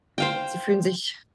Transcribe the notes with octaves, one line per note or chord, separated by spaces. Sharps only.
C5 F5 G5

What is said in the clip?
sie fühlen sich